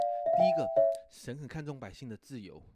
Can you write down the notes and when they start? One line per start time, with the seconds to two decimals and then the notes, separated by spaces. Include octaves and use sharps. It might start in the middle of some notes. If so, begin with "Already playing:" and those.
Already playing: D5 F5
0.26 E5
0.33 F5
0.39 E5 G5
0.76 C#5 E5